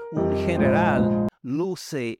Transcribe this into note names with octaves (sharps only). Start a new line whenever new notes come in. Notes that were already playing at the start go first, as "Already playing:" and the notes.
Already playing: A#4
F2 C3 D#3 G3
A#1 G#2 F3 G#3 C5
A#1 G#2 F3 G#3